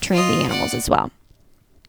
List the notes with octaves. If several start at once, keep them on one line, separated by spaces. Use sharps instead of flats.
F4 D#5
D5 F#5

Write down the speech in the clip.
train the animals as well.